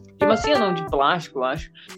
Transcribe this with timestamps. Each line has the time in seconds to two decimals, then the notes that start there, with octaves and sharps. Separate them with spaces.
0.22 D4
0.33 F5
0.44 A4
0.55 G4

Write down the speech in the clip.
De massinha não, de plástico, eu acho.